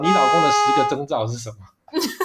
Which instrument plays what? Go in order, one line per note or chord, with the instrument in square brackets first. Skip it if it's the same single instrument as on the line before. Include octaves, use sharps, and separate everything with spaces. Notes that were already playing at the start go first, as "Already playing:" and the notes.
[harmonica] G#4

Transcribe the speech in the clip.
你老公的十个征兆是什么？